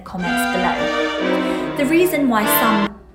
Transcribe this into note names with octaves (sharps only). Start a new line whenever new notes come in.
B3 F5 G5
D#4 A#4 D5
F#3 C4 D#4 E4
D#3
E3 G#3 D4 E4 A#4 C6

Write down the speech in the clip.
comments below. The reason why some